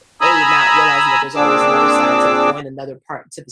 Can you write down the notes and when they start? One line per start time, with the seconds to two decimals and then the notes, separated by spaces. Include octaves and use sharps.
0.21 G#5 A#5 B5 D#6 E6
1.36 A#2 C4 D4 G#4 D6 E6